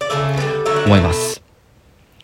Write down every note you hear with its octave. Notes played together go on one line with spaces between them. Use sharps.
D5
C#3 E3 A3 E5
B3
D3 G3
D3 F#3 A3 E5
F#5
E5
B2 A3